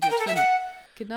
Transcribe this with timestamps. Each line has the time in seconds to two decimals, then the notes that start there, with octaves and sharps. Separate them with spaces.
0.02 G5
0.11 A#4
0.19 A4
0.28 E5
0.36 F#5